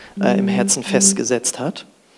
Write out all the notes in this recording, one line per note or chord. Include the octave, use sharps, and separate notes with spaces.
G3
G3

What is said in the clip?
äh, im Herzen festgesetzt hat.